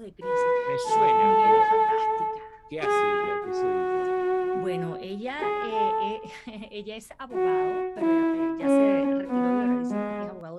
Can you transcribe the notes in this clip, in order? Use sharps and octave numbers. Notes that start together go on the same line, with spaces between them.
B4
A4
G#4
F#4
G#4
A4
F#4
E4
C#4
B3
G#3